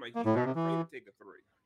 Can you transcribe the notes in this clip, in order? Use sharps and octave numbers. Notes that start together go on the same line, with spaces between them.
A#3
A2
B2
C3
E3